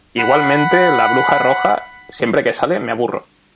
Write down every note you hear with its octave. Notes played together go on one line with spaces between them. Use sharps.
F#5 B5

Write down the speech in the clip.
Igualmente, la bruja roja, siempre que sale, me aburro.